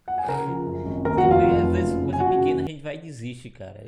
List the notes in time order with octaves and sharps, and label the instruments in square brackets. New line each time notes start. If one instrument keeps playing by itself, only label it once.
[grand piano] F#5
G#5
C#3 A#4 A#5
F3
F#2
G#1
D#2 A#4 A#5
F#4 F#5
F1
F4 F5
F1
F1
F#1
C#3
G#5
F#1 F#4 F#5
F#1